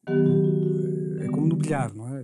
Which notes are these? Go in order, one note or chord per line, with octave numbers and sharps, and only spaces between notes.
D#3 F#3 B3 G4
G4
F#4
F#4
D3 G3 B3